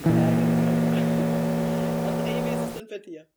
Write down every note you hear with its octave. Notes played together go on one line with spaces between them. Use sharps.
A#2 E3